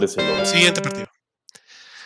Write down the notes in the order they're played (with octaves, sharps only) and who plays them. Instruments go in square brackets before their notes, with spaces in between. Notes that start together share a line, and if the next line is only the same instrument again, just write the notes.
[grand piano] G3 [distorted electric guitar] C5
[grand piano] G3 [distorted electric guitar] F5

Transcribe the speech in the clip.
ver ese logo. Siguiente partido.